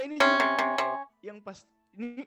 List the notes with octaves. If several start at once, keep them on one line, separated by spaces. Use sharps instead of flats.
C3 C#4
C3
C3
C3